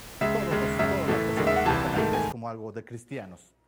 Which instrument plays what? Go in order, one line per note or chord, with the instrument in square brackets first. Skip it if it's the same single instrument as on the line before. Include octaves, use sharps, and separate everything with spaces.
[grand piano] C#2 C#3 G#3 E5
D#2 C#3 G#3
F#2 C#3 G#3 E5
A2 E3 A3
D#2 D#3 G#3
E5
F#5
C2 C3 E3 A5
G#2 D#3 A3
G#5